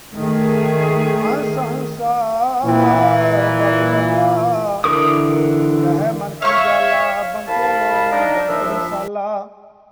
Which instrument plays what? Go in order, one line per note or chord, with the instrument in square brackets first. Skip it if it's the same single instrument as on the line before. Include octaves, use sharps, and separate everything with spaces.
[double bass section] D#3 [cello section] A3 G#4
[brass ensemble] A#2 E3
[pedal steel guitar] D3 E3 A#4 D6 D#6
[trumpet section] C#5 E5 [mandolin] F5 C#6
[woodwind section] C2 F5 A5 B5
D4 D#4 A#4 D#5
D#2 A#2 F3 D4 E5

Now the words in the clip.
ਹੰਸ ਹੰਸਾ ਬਗ ਬਗਾ, ਲਹਿ ਮਨ ਕੀ ਜਾਲਾ, ਬੰਕੇ ਲੋਇਣ ਦੰਤਰੀ ਸਾਲਾ।